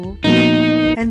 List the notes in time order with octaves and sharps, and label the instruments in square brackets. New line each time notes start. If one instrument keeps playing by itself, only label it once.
[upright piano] A#2 F3 B3 F#4 [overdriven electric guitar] D#4